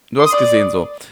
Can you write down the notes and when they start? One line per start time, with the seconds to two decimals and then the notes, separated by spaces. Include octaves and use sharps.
0.19 C6
0.26 D#6
0.32 D5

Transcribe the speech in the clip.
Du hast gesehen so.